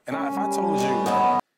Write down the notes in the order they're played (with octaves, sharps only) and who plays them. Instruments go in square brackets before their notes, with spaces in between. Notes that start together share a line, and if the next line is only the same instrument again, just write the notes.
[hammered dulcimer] C#4
[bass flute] G3
[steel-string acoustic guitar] D#3 A3 B3
[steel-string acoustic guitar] D#3 F#3 C#4 [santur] B3